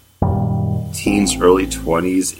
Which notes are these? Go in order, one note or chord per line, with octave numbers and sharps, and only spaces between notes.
F#2 A#2 D#3 G3
A1 C4